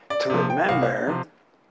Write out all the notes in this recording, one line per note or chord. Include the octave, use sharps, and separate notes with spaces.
D5
C3 F3
G5
C2 F5
C3 F3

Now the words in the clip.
to remember